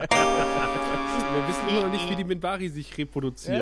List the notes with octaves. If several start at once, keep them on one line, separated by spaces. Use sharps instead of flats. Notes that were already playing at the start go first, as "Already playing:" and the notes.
C#3 A#3 C#4 D#4 G4 D6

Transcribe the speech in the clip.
Wir wissen immer noch nicht, wie die Minbari sich reproduzieren.